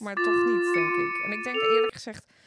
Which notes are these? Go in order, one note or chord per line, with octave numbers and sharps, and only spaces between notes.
F4 D6 A6
C#7 D#7
A4 F7